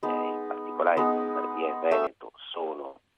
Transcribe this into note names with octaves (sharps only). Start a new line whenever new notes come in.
G#3 B3 D#4
G#3 B3 D#4
A3 E5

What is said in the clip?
eh, in particolare di Lombardia e Veneto, sono